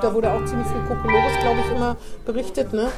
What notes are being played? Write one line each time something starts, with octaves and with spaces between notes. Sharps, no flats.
D2 C#3 G4
A#4 G5 A5 B5 B6 D7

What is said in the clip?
Da wurde auch ziemlich viel Kokolores, glaube ich, immer berichtet, ne?